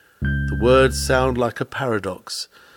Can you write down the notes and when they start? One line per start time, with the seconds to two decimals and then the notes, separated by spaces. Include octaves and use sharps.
0.22 C#2 G6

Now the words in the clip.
The words sound like a paradox,